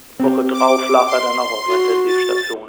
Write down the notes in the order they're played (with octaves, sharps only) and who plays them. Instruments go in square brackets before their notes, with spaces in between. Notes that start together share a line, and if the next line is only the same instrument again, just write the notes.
[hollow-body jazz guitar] C4 G4
[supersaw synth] D6
C6
[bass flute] F#4
[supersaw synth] A6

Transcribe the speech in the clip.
Woche drauf lag er dann auch auf der Intensivstation.